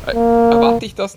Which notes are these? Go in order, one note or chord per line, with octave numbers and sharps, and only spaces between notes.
A#3